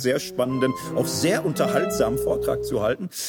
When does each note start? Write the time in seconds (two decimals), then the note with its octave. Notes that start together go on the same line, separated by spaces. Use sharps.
0.13 F#3
0.51 F2 C6
0.84 C3 D#3 E3
1.55 F#3 G#3 E5
1.91 B1 G#4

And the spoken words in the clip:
sehr spannenden, auch sehr unterhaltsamen Vortrag zu halten.